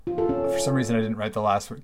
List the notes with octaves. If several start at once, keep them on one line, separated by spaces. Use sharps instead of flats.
F4
A4
C#4